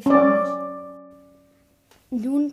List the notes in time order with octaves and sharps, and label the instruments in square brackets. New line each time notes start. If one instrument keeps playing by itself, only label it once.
[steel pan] C#4 D5